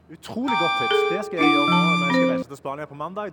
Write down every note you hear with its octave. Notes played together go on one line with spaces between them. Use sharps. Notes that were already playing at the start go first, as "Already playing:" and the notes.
G5 A#5 D6
G#4 A4
D4 E4 F#5 D6
F3 A5
C4 C5